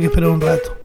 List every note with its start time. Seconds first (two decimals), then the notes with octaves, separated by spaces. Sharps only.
0.02 G#4
0.24 G#4
0.41 A#4
0.47 B4